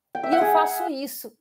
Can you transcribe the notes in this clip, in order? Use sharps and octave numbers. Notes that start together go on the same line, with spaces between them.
G5
E5
F#5
G#4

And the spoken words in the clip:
E eu faço isso.